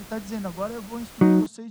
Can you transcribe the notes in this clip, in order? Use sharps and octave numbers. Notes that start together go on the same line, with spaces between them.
F#3 D#4